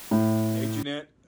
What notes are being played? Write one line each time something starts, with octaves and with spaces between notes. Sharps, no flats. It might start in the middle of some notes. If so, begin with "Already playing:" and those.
A2